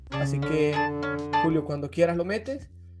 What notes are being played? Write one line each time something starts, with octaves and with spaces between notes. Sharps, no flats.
C#3 G#4 D5 A5
D3 C#4
G#4 D5 A5
C#4
G#4 D5 A5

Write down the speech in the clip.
Así que, Julio, cuando quieras lo metes.